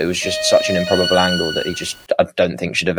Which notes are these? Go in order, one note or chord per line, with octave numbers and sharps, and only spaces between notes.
D#5
F#6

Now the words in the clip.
it was just such an improbable angle that he just I don't think should have